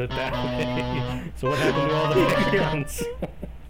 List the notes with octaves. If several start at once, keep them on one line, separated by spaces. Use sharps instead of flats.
C3
B2
C5
C#3
C#5
D3
D#5
C#3
C5
C#5
C#3 D5
D#3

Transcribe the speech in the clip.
it that way. so what happened to all the parents?